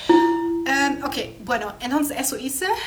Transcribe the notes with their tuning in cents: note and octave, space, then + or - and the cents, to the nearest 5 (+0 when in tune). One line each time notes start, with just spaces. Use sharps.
E4 +30